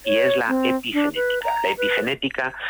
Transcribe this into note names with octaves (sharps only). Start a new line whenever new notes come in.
C#5
C4
D4
B4
A#5
B4